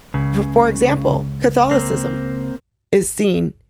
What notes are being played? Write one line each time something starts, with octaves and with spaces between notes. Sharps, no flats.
C#2 C#3
A#3 C4